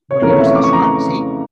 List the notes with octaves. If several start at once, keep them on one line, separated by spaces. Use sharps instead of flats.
C#5
F2 C#3 E3 A3 A#4
C#5
E5
C#6
D6
C#6
A#5